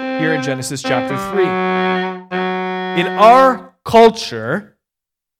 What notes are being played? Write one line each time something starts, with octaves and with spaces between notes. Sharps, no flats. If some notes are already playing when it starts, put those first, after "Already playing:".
Already playing: C4
C4
G3
F#3
F#3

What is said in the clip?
here in Genesis chapter 3. In our culture,